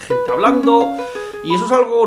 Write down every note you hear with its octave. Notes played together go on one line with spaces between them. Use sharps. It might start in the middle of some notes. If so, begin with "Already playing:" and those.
B4
B4
C#4
C#4
F5
B4
G#4
G#4
B5